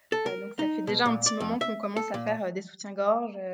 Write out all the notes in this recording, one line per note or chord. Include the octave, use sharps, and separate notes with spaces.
A4
A#4
D#4
B2
A#2
D5
F2
E5
A4
A#2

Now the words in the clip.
donc, ça fait déjà un petit moment qu'on commence à faire des soutiens-gorge,